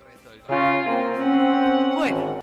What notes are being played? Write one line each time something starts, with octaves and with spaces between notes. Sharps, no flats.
C#3 F4
A#3 C4
C#4 F#5
G#1